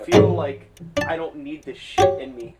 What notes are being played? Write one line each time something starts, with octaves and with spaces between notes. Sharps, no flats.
F2 G#2 E3 G#3 D#4 E4
D4 A5
F#4 G4 C#5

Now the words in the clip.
I feel like I don't need this shit in me.